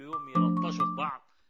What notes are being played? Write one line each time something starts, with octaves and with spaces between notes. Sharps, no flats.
D6
F3 A3 D4 D6
C#6
D6